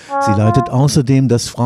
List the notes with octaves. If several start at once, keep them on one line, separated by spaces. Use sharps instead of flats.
C#4
F4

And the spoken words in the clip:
Sie leitet außerdem das